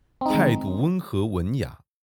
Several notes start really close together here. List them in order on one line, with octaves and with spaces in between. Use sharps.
C4 D#4 G#3 D#3